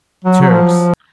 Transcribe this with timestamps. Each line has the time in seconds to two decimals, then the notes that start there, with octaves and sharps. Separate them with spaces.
0.25 F#3
0.42 F#3
0.50 F3